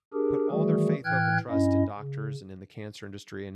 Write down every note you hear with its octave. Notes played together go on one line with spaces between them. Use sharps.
D4 G4 G#4 A#4
D#3 E3 G3 A3 F#4 G#4
A2 E3 G5 F6 F#6 G#6
G2 C#4 E4 D#5
C#3